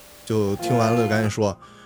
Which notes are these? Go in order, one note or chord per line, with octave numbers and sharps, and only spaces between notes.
A#2 F3 F4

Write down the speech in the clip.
就听完了就赶紧说